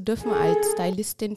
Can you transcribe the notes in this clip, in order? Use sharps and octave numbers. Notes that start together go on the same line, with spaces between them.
G#4 A4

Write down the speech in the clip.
dürfen als Stylistin